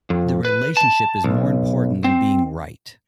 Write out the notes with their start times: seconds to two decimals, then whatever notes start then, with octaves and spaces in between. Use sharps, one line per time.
0.10 F2
0.45 B4
0.77 A5
1.24 B1
2.04 C4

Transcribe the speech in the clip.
the relationship is more important than being right.